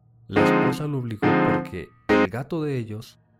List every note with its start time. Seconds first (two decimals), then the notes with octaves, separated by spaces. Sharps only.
0.36 D3 F3 G#3 C4 D#4
1.22 D3 F3 G#3 C4 D#4
2.09 G#3 C4 D#4